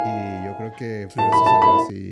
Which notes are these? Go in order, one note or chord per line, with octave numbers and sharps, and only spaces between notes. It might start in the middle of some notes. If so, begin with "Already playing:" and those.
Already playing: F5 G#5
A5
B5
A5
B5